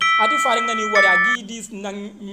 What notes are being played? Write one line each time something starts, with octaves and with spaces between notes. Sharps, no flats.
E6 B6 D7 G7
D6 A6 C#7